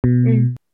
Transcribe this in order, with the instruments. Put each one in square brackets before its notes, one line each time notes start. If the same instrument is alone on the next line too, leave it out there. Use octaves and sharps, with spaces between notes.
[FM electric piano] B2